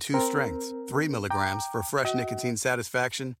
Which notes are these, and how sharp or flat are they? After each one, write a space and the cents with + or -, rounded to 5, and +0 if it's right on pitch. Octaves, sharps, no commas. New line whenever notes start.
C4 +0 A#4 +0
G5 +0 A#5 +0 D6 +20
F#4 +10 D#5 +40 F#5 +40